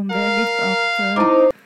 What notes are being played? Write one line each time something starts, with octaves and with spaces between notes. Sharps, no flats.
A#4 F5
C4 D#4 E4 D#5 A#5 D6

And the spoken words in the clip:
om det litt. At uh,